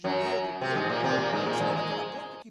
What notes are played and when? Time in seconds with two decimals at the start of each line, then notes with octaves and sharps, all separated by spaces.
0.04 F#2 F#3
0.61 C3 C4
0.75 G#2 G#3
0.90 A#2 A#3
1.04 C3 C4
1.18 A#2 A#3
1.33 G#2 G#3
1.46 A#2 A#3
1.60 G#2 G#3
1.70 A#3
1.76 G#3